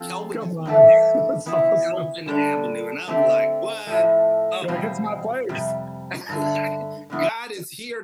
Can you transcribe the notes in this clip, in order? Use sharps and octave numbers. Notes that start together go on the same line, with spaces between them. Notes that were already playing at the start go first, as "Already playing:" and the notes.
Already playing: F3 C4 F4 A4
G2 E3 A3 E4 A4
E3 B3 E4
D3 G3 D4 A4
D3 A3 C4 G4
A2 F3 A3
E2 B2 G3 C4 F4
F2 C3 G3
G2 D3 A3
D3 F3 B3 E4